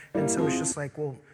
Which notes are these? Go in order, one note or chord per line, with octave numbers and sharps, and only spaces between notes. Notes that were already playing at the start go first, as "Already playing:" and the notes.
G3 A#3 E4
F3 G#3 C4